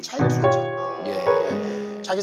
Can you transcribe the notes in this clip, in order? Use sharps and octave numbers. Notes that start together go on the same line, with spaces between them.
G#1 B2
F4 G4 C#5
G#4 A#4 B4 C#5
G#3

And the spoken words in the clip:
차이일 수 있죠. 어. 예. 자기